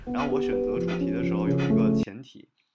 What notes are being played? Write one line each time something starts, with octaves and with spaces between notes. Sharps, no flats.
B3
G4
B4
F3
C#4
F3
C#3
A3